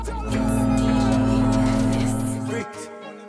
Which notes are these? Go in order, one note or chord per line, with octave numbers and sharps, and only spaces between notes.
A2 C3